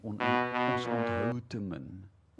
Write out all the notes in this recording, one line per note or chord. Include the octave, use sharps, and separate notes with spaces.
B2
B2
A#2